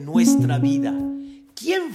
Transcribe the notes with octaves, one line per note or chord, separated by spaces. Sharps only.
A#3
C#4
B2
B2
C#4